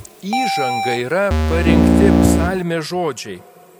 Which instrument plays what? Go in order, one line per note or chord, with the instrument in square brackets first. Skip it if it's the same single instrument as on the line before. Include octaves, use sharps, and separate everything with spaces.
[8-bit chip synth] G5
D#2
[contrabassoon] A#1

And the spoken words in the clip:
įžanga yra parinkti psalmė žodžiai.